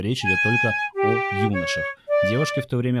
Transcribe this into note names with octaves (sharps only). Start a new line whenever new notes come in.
G#5
G4
C#5
D5